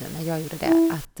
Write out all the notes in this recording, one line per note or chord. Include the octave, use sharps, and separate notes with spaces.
E4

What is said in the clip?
nu när jag gjorde det, att